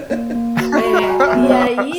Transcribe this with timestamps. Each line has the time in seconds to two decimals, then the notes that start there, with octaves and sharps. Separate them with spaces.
0.11 A#3
0.35 A#3
0.60 F#4
0.76 C#6
0.85 F#4 B5
0.98 A#5
1.10 F#4 G#5
1.27 E5
1.35 B3
1.43 C#5